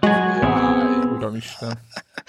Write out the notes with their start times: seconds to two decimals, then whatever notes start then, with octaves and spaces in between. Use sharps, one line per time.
0.03 F#3 G#3 F#4 G#5
0.42 A1 B3 C4 G#4